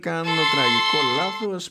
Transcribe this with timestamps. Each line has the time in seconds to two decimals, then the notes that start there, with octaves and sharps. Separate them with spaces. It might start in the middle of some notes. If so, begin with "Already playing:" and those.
0.24 A4 C6